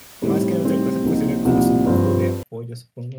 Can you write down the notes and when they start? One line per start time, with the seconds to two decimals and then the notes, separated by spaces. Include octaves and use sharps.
0.22 A2 G3 C4 D#4
0.63 A2 G3 C4 D#4
1.03 C2 A#2 F3 C4 D#4
1.45 C2 A#2 F3 C4 D#4
1.86 G2 F3 C4 F4